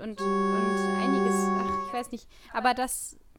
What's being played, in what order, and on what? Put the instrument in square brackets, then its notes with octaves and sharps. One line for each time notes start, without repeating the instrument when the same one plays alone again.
[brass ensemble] G3 F#4 G4 [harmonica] C#5